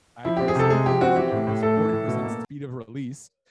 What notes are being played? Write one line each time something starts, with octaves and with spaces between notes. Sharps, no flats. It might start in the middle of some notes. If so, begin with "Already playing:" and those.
F3 E4
C4 G4
G#4
C3 A4
G#3 G#4
F3 G4
C4 F#4
E3 G4
A2
A2
A3 A4
E3
A2
B2
A#3